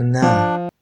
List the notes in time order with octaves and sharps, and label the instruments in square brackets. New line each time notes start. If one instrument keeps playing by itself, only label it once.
[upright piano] F3 [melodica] D4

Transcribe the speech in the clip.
nada.